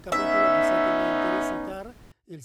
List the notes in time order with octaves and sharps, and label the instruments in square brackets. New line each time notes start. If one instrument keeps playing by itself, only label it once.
[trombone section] B3 C#4 D#4 [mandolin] E5